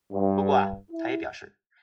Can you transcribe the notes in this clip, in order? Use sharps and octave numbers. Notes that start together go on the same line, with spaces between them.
G2
E4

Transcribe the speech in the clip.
不过啊，他也表示